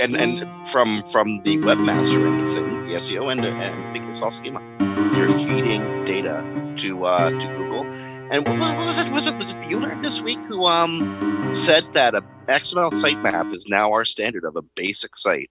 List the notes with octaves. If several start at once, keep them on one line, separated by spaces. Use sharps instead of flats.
D#3
F3
D#3
G#2
G#2
C3
C3
A#2
G2
G#2
C3
D3
C3
D3
C3
A#2
G#2
G2
G#2
C3
G#2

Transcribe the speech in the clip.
And and from from the webmaster end of things, the SEO end, and I think it's all schema. You're feeding data to uh to Google. And what was what was it? Was it was it Bueller this week who um said that a XML sitemap is now our standard of a basic site.